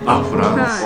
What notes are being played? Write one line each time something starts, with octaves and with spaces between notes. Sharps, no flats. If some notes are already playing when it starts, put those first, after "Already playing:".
Already playing: F#1 C#3 G#4
F#1
F#2 A#4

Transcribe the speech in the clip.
あ、フランス。